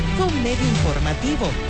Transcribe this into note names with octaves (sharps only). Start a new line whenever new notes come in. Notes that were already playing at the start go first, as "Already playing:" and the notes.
Already playing: E3
F#2
D#3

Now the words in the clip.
fue un medio informativo,